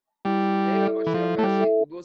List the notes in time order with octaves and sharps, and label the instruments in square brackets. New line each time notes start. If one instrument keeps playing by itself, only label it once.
[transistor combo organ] G3 [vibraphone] E4
[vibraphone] A4 E5
[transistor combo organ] E3
[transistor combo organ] F3 [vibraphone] E4
[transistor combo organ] A3
G3
[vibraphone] A4 E5